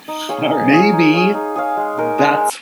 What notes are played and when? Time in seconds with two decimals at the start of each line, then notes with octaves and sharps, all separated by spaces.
0.08 D#4
0.29 G#4 C#5 F5
0.51 D#4
0.71 G#4 C#5 F5
0.93 D#4
1.13 G#4 C#5 F5
1.34 D#4
1.56 G#4 C#5 F5
1.77 G#3
1.98 D#4 A#4
2.19 G#3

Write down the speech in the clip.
Right. Maybe that's